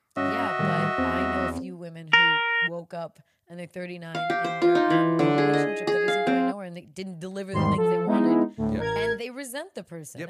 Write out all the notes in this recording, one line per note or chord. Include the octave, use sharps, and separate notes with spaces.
G2 C#4 F#4 D#5 E5
A2 D#3 G3
E2 C4
A#4
F5
G4
C5
F4
D#4
E3
D3
G#4
D#5
G#4
F5
C4
E2 G#2 D#3 G3 C6
F3 A4
G#3 B3 D#4 E4
D2 A2
A1 A#4 G#6